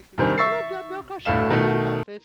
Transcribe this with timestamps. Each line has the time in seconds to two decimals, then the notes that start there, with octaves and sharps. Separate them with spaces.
0.18 G2 C3 D#3 C5 G#5
0.38 E5 C#6 E6 A6 C7
1.25 G1 A2 A3 F5 E7
1.50 B2 D#3 A3